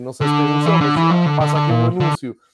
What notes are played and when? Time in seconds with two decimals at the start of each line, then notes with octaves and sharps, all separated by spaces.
0.21 D3
0.66 E3
0.81 D3
0.96 E3
1.11 F3
1.26 D3
1.40 D3
1.55 D3
1.70 A#2
2.00 D3